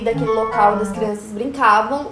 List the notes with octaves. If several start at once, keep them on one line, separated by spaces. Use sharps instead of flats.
D#3 C#4
A3 A4 C#6
E3 A#4 F5 F#5 B5 C#6
G3
F3 A#3